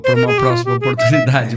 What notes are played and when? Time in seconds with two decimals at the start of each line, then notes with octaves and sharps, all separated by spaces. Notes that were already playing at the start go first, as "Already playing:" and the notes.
0.04 C5
0.15 A#4
0.27 G#4
0.38 G4
0.50 F4
0.65 G4
0.81 G#4
0.97 E5
1.12 E5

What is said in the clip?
pra uma próxima oportunidade.